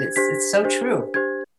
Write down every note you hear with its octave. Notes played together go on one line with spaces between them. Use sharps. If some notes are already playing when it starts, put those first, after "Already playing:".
Already playing: D4 G4 C5 G#6
D4 G4 C5 B6
D4 G4 C5
D4 G4 C5 G#6